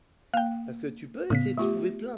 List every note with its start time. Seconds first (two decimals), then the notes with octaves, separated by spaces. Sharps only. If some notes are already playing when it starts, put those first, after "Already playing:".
0.34 A#3 F5 G5
1.30 A2 C#3 B3 B6
1.58 A3 F4 G4